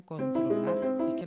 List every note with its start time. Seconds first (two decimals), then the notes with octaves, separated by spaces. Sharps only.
0.19 C4
0.35 E4
0.50 G#3
0.67 C5
0.82 C4
0.99 E4